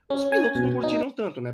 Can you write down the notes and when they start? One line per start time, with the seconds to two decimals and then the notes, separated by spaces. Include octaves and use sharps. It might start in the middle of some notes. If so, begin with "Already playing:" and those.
0.10 C#4
0.32 G#5
0.55 B2
0.83 D#4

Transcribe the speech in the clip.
Os pilotos não curtiram tanto, né?